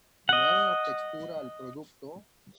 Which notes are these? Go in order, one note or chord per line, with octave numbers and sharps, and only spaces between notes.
D#5 F#5